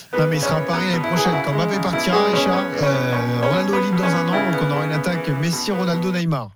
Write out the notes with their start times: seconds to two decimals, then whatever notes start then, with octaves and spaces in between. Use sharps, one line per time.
0.13 E3 B3 B4
0.33 C#3
0.43 C#4 C#5
0.53 E3
0.73 F#3 B3 B4
0.93 B2
1.03 E4
1.13 F#3 G#4
1.25 F#4
1.33 C#3 E4
1.53 G#3
1.73 C#3
1.93 B2 E4
2.12 G#3 B3 G#4
2.33 B2 C#4 C#5
2.53 B3 C#4 C#5
2.73 E3
2.83 C#4 C#5
2.93 B3
3.12 B2 C#4 C#5
3.33 B2
3.43 C#4 C#5
3.53 B2
3.73 B3 B4
3.93 B2
4.03 C#4 C#5
4.13 B3
4.32 C#3 E4
4.53 B3
4.73 C#3
4.94 B3
5.13 E3
5.33 E3
5.53 B2
5.73 B3
5.93 B2